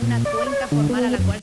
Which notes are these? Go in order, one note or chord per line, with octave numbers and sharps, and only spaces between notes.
A#2
D5
C#5
D3
B3
F#2